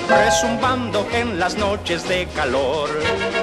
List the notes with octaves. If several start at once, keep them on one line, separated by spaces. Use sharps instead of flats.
C5 E5 G#5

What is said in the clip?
resumbando en las noches de calor.